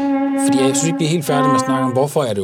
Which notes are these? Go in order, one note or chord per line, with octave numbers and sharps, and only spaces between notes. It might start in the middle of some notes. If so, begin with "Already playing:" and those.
Already playing: C#4
C#4
C4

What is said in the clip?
Fordi jeg synes ikke, vi er helt færdige med at snakke om, hvorfor er det